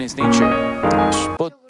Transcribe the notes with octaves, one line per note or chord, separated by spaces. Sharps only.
A#2 A#3 C#4 C#6
C#6
D#5
C#5
F2 D#3 G#3 D#4 F5
G#5
C#6